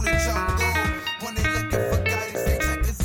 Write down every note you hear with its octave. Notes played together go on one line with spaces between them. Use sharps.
E4
F#3
F#4
D#4
A#5
D#4
A#1
A4
A#1
D#4